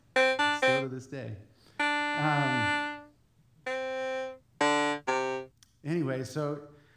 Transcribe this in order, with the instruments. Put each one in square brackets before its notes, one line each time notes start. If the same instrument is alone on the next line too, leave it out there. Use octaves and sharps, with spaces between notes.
[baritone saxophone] C4
D4
C4
D4
C4
D3
C3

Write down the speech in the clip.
still to this day. Um, anyway, so